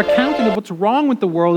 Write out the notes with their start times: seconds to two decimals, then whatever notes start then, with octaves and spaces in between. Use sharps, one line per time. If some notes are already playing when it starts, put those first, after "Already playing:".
Already playing: D4 F4 A4 C5 F5
0.08 D5
0.39 E5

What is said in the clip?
accounting of what's wrong with the world.